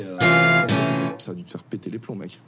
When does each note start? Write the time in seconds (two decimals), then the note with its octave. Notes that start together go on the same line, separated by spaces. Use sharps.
0.20 C3 E3 A3 C#4 F4 F5
0.68 C3 E3 A3 C#4 F4